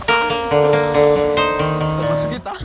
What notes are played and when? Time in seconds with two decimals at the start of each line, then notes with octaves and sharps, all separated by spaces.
0.08 A#3 A#4
0.30 A#3
0.51 D3
0.73 A#3
0.94 D3
1.16 D3
1.37 D#4 C5
1.59 D#3
1.81 D#3
2.02 A#2